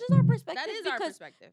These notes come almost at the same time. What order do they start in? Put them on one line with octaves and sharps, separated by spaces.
F3 D#3 C3